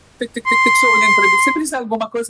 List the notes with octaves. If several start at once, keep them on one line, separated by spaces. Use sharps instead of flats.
C6